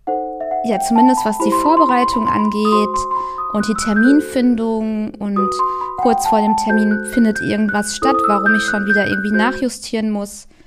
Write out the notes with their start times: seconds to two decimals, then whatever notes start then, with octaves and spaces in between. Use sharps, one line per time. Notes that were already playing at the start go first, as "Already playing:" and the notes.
0.07 D#4 A4 C5 F#5
0.41 E5
0.51 F#5
0.73 G5
0.96 A5
1.17 B5
1.40 E4 G4 C5 B5
1.52 C6
1.64 B5
1.77 C6
1.89 B5
2.02 C6
2.14 B5
2.26 C6
2.39 B5
2.65 D#6
2.72 F#4 C5 C6
2.94 C6
3.11 C6
3.16 B5
3.38 D#6
3.60 F#6
3.76 E6
3.82 F#6
3.96 G6
4.04 F#4 A4 C5 F#6
5.36 F#4 B4 D#6
5.59 C6
5.81 B5
5.98 F#5
6.03 G5
6.25 A5
6.47 A5
6.69 F#4 A4 C5 G6
6.91 F#6
7.14 F#6
7.35 G6
7.69 F#6
8.02 E4 A4 C5 D#6
8.14 D#6
8.24 E6
8.46 G6
8.68 F#6
8.90 G6
9.12 F#6
9.34 F#4 C5 G6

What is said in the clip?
ja, zumindest was die Vorbereitung angeht und die Terminfindung und kurz vor dem Termin findet irgendwas statt, warum ich schon wieder irgendwie nachjustieren muss.